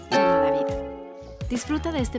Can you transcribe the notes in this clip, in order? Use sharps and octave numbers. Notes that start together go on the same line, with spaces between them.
C#4 A4 G5 A5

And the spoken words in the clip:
llamada vida. Disfruta de este